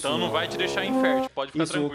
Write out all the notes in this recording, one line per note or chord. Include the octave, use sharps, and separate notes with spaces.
A2
C#2
C4